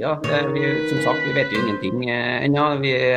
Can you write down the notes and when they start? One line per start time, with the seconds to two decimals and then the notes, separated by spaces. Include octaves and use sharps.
0.24 D#3 C#5
0.58 B4
0.92 D#2 C#4
1.55 G3 C4 C5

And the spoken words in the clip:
Ja. Vi, som sagt, vi vet jo ingenting ennå.